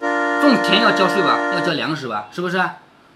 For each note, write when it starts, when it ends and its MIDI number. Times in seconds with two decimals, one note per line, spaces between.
0.01 1.67 62
0.01 1.67 65
0.01 1.67 70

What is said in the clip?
种田要交税吧，要交粮食吧，是不是？